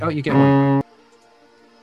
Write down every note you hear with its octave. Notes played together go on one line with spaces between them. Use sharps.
C#3